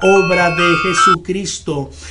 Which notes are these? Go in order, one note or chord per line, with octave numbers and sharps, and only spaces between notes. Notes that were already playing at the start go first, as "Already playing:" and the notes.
F6 E7
C#6
C#7
D6 D#6 F6 G6 D#7
E6 F6 G6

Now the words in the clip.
obra de Jesucristo,